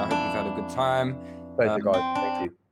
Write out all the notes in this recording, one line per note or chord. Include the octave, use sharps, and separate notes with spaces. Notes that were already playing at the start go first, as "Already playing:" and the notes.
Already playing: F2 E3 B3 E4
D4
C4
D4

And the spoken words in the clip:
I hope you've had a good time. Thank um, you, guys. Thank you.